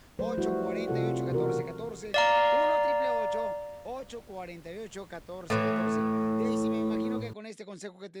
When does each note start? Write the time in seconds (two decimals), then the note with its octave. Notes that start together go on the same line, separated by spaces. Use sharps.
0.19 F#3 A3 B4 C5
0.38 F3 G3 E4 F#4
0.88 C3 F4 A4 F#5
1.31 B2 E3 F#4 A#4
2.14 D5 F5 A#5
5.50 A2 E3